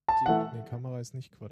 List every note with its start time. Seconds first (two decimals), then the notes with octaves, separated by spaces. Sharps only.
0.08 A5
0.26 E3 A3 F#5